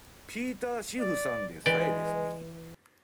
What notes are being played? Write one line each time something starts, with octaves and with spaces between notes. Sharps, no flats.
D5
E3 G#3 D5 G5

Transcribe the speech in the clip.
ピーター・シフさんでさえですね、